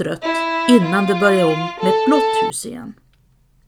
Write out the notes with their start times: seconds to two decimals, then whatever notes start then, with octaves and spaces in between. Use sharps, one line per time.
0.23 E4
0.85 F4
1.80 A4
2.11 A4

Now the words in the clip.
rött innan det börjar om med ett blått hus igen.